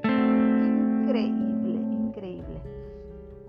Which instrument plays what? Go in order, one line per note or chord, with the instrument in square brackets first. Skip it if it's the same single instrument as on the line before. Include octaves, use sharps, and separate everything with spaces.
[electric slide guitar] A3 C4